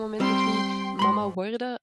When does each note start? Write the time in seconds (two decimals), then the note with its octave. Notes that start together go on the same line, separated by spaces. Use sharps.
0.20 G3 C4 G5 C6
0.99 G#2 B5 C6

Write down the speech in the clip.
moment nog niet mama worden.